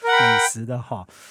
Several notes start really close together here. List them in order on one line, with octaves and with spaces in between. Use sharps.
A#4 F#5 B5 G5